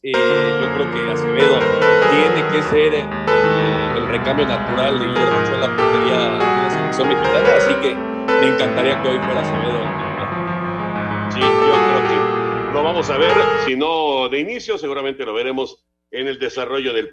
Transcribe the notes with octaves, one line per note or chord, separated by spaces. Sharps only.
A#3 A#4 C5
D3
A#3
F#2
F3
A#3
D3
A#3
D#3 A4 B4
G2
A#4 C5
D#3
A4 B4
G2
F#3 G#4 A#4
F#3
D#3
F#3
D#2
D#2
G#3
D#2
G#3 A4 B4
D#3
D#2
D#2
B2
C2
G#3
C2
G#3
B2
C2
B2
F3 G#4 A#4
G#2
G#2
A#3
A#1 G4 A4
A#3
F3
A#1
G3 F#4 G#4
C3
D#3
D#3
D#3 G#4 A#4
D2
A#4 C5
G3
G3 B4 C#5
C4
C4
A3
C4
C4 A4 B4
C4
A2
E3
G1
G#3
F#2
D#3
F#2
G1
F#2
G1
G#1
F3
F3
G#1
G#3
G#2
G#2
G#2
A#2 G4 A4
A#2 A4
G3 F#4 G#4
A#2
A#2 G4 A4
A#2
A#2
B1
G2
G2
G#1
G2
A4
G#1 G#4 A#4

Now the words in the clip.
Eh, yo creo que Acevedo tiene que ser el, el, recambio natural de Guillermo Ochoa en la portería de la selección mexicana, así que me encantaría que hoy fuera Acevedo el titular. Sí, yo creo que lo vamos a ver, si no de inicio, seguramente lo veremos en el desarrollo del